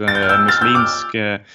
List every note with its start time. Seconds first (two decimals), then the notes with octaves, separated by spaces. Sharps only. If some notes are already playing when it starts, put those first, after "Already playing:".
0.08 A6
0.15 G6
0.22 F6
0.29 E6 G6
0.48 F6 A6
0.61 E6 G6
0.75 D6 F6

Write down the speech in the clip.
eh, en muslimsk